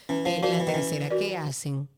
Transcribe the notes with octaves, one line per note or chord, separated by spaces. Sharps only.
E3 C#4
F3
F3 F#4 A#4 D5
E3
D#3
E3 C#4
F#4 A#4 D5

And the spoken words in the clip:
eh, la tercera, ¿qué hacen?